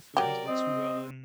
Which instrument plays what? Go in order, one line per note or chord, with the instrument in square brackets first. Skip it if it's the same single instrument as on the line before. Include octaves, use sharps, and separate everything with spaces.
[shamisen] F#3 G4 [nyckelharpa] A#4 D5
[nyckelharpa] C4 [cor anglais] D#5